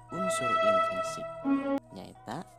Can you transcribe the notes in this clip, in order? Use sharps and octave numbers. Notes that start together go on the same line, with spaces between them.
E5
C#4